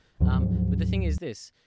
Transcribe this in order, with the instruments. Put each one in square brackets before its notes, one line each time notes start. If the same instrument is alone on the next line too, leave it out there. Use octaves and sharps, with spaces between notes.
[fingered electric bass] D2 G#2 F3 F#3